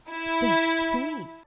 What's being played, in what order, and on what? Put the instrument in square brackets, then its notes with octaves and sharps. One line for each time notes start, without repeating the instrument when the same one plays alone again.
[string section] E4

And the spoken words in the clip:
对，所以。